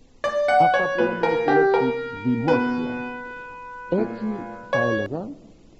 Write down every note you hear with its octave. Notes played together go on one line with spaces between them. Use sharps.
D5
F#5
C#5
A#2 B4
A#4
G4
A#4
B2 B4
A#2
C#5